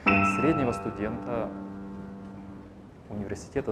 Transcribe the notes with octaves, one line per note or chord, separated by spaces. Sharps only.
G2 E6 D#7 E7